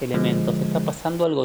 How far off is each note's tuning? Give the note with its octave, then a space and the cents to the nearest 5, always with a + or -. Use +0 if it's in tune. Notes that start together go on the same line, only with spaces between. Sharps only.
D3 +0 F3 +0 G#3 +0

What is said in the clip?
elementos? ¿Está pasando algo